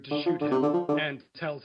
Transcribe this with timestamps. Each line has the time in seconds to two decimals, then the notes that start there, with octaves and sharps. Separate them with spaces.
0.11 D3
0.26 F3
0.41 D3
0.51 C3
0.62 D3
0.73 F3
0.89 D3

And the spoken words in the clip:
to shoot him and tells